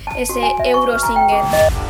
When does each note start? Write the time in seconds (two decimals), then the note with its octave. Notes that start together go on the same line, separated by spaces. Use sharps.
0.07 A5
0.29 F#4
0.43 G#5
0.60 E5
0.74 C#6
0.88 B4
1.03 A#5
1.16 G5
1.32 G#4
1.53 D#5